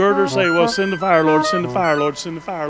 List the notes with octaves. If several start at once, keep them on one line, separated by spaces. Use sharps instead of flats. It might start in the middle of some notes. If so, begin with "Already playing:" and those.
C#4
C3
F6
A#3
G6
E6
G6
D#4
D#5
B2
F#6
D#6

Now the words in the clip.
heard her say was, Send the fire, Lord, send the fire, Lord, send the fire,